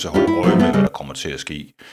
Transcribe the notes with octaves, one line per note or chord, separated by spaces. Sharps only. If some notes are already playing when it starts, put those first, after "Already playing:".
C#4 D4 E4 F4 G4
E4
F3 F#3 A3 B3 D#4 E4
A3 B3
C#3 G3 A4 D#5